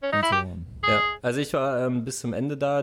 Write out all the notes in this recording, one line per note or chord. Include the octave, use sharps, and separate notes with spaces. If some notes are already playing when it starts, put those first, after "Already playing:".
C#4
D#4
E4
G4
G#4